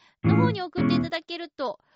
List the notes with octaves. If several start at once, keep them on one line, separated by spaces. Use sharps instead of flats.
A2 E3 G#3 C#4 F4
E2 B2 G#3 C#4 E4